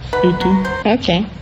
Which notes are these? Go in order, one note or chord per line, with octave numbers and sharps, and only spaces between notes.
B4 F#5 B5
F#3
C5